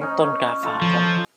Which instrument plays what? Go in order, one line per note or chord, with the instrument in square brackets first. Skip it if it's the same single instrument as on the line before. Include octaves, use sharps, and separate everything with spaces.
[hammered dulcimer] C#4 D#4
F4 A4
[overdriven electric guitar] F3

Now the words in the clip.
ต้นกาฝากครับ